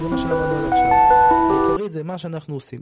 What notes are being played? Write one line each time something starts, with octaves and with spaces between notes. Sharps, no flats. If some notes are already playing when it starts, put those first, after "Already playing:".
Already playing: E4
C4
B4
E4
F#5
A5
B4
E4
G4